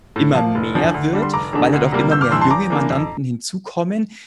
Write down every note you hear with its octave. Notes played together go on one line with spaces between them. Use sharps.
A2
F3 A#3 F5 A5
F1
E2 D3 F3
D2
D3 G3 D4
C6
F1 A#5 D6
E2 D3 A3 D4
D2
C3 G3 A#3
G1 E6 G6
D6 F6
G2 E3 C6 E6
A5 C6
E2 A#5 D6
E3 A#3 D4
F2